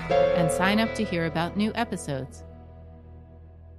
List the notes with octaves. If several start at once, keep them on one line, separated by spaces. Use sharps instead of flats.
A4 C5 C#5 F5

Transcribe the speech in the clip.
and sign up to hear about new episodes.